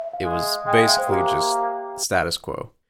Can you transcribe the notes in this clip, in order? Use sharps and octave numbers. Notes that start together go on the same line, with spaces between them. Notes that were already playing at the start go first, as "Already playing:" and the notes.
Already playing: E5
F5
G#3
G#3 G5
F5
E5
C5
A#3 G4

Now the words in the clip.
it was basically just status quo.